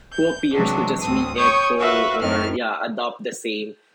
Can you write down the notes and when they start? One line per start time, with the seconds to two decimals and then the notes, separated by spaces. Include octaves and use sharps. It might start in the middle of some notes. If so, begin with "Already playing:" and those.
0.13 G6
0.52 C3 E3 F#3 G#3 D4
1.00 D2 A2 C4 D#6
1.36 C#5 G5 C#6 D#6 G6 G#6
1.78 F#4 B4 E5 F5
2.20 F#2 A2 D#3 C4 F6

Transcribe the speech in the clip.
who appears to just re-echo or yeah adopt the same